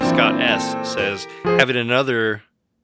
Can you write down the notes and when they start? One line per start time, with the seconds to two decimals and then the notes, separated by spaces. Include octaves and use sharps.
0.01 A#2 E3 F#3 C4 D4
0.48 A4
0.98 G4 A#4
1.44 F3 G#4 C5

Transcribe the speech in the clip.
Scott S says having another,